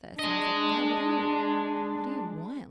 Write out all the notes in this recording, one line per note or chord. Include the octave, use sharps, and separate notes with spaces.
G#3 D4 D#5